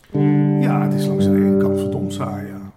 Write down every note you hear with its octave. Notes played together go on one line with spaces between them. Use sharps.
D3 G3
G2